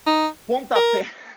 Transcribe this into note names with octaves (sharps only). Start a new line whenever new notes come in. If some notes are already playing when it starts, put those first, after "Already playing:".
D#4
A#4